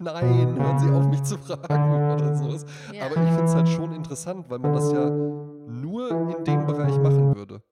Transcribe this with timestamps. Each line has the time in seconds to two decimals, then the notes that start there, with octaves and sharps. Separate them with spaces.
0.22 B2
0.59 C#3
1.70 D3
3.16 E3
4.64 D3
6.10 E3
6.48 D3
6.84 C#3